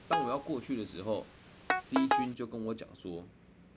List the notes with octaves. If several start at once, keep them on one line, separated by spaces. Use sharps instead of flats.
G#4
F#4
E4
G#4